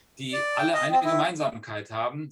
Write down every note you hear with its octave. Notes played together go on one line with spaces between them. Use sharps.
D5
G5
D#5
C4
E4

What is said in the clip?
die alle eine Gemeinsamkeit haben.